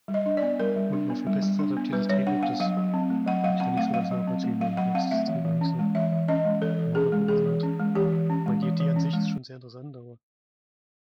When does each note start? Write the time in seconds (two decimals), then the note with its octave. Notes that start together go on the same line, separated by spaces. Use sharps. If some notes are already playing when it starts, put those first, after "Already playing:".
0.08 G3
0.14 D#5
0.26 D4
0.37 D5
0.42 B3
0.59 G3 A#4
0.76 G3
0.93 D4
1.10 B3
1.27 G3
1.42 G3
1.59 D4
1.77 B3
1.93 G3 B4
2.09 G3 C#5
2.27 D4 F#5
2.43 B3 F5
2.60 F#3 F5
2.77 F#3
2.94 C4
3.10 A3
3.26 F#3 F#5
3.44 F#3 F5
3.60 C4 F#5
3.77 A3 F5
3.93 F#3 F5
4.11 F#3
4.27 C4
4.44 A3
4.61 F#3 F5
4.77 F#3 F#5
4.95 C4 F5
5.11 A3 E5
5.28 E3
5.45 E3
5.61 C#4
5.79 G#3
5.95 E3 E5
6.12 E3
6.28 C#4 D#5
6.45 G#3
6.62 E3 A4
6.78 E3
6.95 C#4 G#4
7.12 G#3
7.28 E3 G#4
7.46 E3
7.63 C#4
7.80 G#3
7.95 E3 G4
8.12 E3
8.30 C#4
8.46 G#3
8.63 E3
8.80 E3
8.96 C#4
9.13 G#3